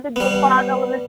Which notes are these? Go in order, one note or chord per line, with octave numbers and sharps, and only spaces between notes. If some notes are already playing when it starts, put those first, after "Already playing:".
G3 B3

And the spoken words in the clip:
to do five elements